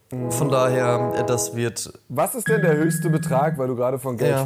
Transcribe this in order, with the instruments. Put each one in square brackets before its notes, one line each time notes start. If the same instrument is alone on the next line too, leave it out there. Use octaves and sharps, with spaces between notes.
[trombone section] E3 G#3
[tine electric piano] D#3 F3 G#6